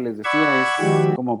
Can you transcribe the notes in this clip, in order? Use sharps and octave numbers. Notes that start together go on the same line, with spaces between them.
D5 F#5 B5 C#6 E6 G#6
D#3 F3 G#3 F#4 G4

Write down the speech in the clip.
les decía es como